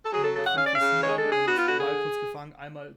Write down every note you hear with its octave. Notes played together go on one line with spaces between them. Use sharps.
A4
F#3 G#4
A4
C#3 A4
F#5
C#4 F5
D5
C#3 F5
G#3 C#5
G#4
A4
D4
G#4
B3 F#4
F4
D3 F#4
G#4